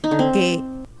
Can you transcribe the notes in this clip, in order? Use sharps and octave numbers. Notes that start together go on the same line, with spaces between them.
D#4
D3
C4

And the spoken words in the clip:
que